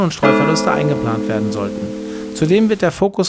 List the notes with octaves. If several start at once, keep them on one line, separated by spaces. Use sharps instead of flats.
G#3 B3 D#4 A4 C5